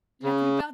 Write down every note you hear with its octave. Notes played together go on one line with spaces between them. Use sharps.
C#3